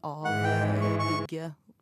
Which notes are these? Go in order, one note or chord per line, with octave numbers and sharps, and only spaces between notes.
G#2 E3 G#3 F#5
G5
C#6
C#6